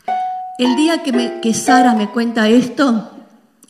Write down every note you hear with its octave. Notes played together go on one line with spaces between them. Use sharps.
F#5
F4 A#5 B5
F4 G4 G#4 E5
A#4 F#5
B5